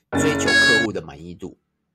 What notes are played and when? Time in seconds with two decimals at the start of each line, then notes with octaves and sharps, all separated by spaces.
0.12 F#1 C#4 A6
0.47 C#5